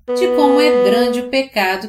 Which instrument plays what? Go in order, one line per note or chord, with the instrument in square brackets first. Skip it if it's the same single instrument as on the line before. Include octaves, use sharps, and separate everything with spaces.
[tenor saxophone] B3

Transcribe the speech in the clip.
de como é grande o pecado